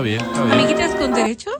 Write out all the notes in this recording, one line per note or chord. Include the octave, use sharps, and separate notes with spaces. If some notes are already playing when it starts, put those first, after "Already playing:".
A#2 C5
F#2
G4 D#5
C4 E4 A4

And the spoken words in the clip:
bien, está bien. ¿Amiguitas con derecho?